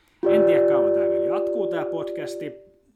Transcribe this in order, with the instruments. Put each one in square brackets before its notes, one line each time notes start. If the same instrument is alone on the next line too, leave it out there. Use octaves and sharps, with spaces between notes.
[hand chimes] F4 G4 D5